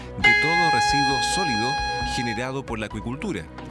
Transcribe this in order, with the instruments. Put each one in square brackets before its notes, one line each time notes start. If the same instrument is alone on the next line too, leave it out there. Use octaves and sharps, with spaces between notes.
[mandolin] G#4 [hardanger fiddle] G#5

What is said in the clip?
de todo residuo sólido generado por la acuicultura.